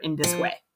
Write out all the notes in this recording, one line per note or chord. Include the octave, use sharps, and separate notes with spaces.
F3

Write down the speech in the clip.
in this way.